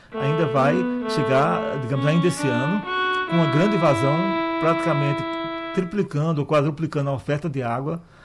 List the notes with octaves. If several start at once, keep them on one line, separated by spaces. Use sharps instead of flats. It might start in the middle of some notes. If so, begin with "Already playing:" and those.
A3
B3
A3
A3
C#4
D4
F#4
E4